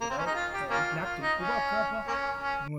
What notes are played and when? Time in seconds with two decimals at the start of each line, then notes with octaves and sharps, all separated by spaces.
0.01 A#3
0.10 C4
0.18 C#4
0.26 D#4
0.35 F4
0.53 G4
0.70 A#3 C#4 F4
1.04 F4
1.21 D#4
1.39 C#4
2.07 A#3 C#4
2.43 C#4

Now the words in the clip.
3 äh, mit nacktem Oberkörper? Nur